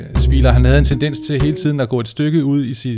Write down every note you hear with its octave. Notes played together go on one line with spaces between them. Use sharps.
C2 B2
D#4
F#3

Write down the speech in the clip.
Sviler, han havde en tendens til hele tiden at gå et stykke ud i sit,